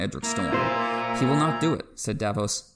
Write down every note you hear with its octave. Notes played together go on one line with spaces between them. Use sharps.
A#3 E4 A#5
A#2 F4 C5